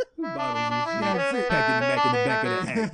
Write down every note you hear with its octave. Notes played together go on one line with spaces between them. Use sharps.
E4
D4
D4
D4
E4
D4
B3
C#4
B3
A3
C#4
D4
B3
A3
F#3